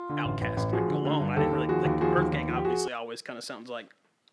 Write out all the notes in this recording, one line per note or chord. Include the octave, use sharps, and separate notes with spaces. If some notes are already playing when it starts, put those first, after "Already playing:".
Already playing: F4
D3
A1
A1
A1
F3 F#4 G#4
D3
D3
G2
D#2 G4 A4
D#2
F3 F#4 G#4
D#2
F3 F#4 G#4
D#2
D#2
F3
G4
F#4 G#4